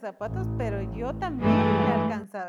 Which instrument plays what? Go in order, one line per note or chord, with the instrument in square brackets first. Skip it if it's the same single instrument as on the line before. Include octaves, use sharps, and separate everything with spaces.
[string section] A1
[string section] G2 G#3 A3 [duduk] E3